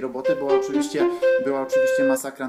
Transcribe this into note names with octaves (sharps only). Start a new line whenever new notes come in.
C5
G4
D4
F4
C5
C5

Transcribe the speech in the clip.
roboty była oczywiście, była oczywiście masakra